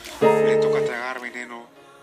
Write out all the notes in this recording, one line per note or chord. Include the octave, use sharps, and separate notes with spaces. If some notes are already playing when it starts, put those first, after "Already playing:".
D2 G#4 A4 D#5 F5 A#5